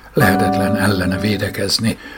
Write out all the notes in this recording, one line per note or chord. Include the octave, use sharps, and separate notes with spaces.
G#2 G3 C#4 D5 F#5